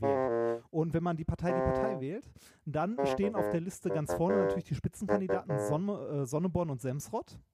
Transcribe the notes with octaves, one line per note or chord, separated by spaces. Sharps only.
C#3
C3
A#2
C3
C#3
C3
G2
G#2
G2
F2
G2
G#2
G2
G#2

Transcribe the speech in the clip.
wählt. Und wenn man die Partei die Partei wählt, dann stehen auf der Liste ganz vorne natürlich die Spitzenkandidaten Sonne, äh, Sonneborn und Semsrott.